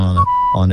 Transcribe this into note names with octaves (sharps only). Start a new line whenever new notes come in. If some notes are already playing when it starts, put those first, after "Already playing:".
C#6
B5